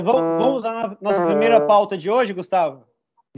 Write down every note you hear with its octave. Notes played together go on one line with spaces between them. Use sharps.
E3
G3
F3
E3
D3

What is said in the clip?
Vamos, na nossa primeira pauta de hoje, Gustavo?